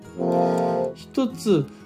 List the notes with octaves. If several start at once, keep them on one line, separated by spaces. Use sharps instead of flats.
F2 C3 F3 A#3